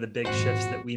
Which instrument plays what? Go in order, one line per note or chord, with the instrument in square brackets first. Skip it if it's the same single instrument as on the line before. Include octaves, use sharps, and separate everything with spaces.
[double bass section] G#1 F2 A#2 [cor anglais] F#4 [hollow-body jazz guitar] C5 F#5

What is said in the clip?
the big shifts that we